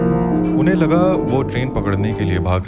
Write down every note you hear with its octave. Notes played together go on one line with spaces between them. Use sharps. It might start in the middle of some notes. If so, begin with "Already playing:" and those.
Already playing: C2 F3 A#3 A#4
F3
G#2
D#3
D#3
G#1
G1 A4
G1
G1
G1
G3
E3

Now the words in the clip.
उन्हें लगा वो ट्रेन पकड़ने के लिए भाग